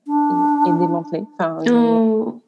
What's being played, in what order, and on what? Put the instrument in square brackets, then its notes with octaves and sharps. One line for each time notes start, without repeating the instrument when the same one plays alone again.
[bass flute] D4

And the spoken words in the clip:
est, démantelée. Enfin, oh.